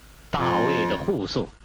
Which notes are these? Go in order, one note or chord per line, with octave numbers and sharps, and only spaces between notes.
F2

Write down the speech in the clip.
大卫的护送，